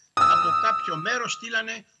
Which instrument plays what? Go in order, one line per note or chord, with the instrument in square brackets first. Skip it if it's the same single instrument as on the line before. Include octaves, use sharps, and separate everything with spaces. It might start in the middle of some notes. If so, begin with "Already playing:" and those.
[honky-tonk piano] D#6 E6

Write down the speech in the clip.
από κάποιο μέρος στείλανε